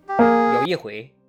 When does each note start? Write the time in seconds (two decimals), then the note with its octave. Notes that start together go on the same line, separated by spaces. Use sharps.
0.09 G4
0.19 A#3 G#4